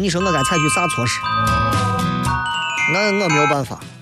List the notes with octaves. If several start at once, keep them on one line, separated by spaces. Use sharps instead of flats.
C6 D#6 G6 E7 F#7
E7 F#7
D7 E7
D7 E7
B5 D#6 G6
A#5 C#6 F#6
F#7
F7
E7
D#7
C7 D7
G#5 B5 E6 G6 C#7 D#7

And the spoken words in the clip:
你说我该采取啥措施？那我没有办法